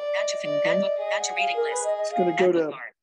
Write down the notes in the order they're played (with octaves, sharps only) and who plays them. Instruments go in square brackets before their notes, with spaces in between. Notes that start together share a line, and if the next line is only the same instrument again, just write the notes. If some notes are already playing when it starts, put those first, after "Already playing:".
Already playing: [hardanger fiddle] D5
[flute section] D#5
[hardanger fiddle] D5
[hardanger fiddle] G#4 [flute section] D#5
[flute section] F#5
F5
A#4
B4
D#5
D#5
[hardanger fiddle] G#4 [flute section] F5